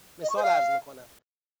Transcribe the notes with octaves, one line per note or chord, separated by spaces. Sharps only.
D#5
C#6
C5
F5